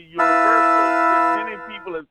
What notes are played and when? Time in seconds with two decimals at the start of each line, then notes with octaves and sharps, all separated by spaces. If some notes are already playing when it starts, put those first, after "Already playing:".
0.19 E4 B4 E5 F5 A5 E6